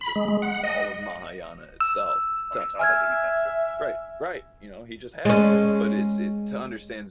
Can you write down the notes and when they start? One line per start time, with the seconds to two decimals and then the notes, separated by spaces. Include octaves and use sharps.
0.01 B5
0.16 G#3
0.28 G#3
0.42 F#5
0.63 D#5
1.80 E6
2.79 E5 G#5 F6 G#6
5.25 G#3 C#4